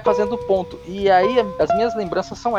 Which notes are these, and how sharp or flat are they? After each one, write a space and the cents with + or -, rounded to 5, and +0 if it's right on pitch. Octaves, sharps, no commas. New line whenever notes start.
B4 -25
C5 -35
F5 -40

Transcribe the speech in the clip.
fazendo ponto. E aí as minhas lembranças são